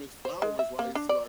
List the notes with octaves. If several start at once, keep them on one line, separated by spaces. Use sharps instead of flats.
C5
G#3
E5
A#3
D4
D5